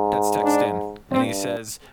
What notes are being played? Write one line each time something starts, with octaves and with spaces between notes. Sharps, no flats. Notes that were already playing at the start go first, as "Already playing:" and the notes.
Already playing: G#2
D4
G2 C4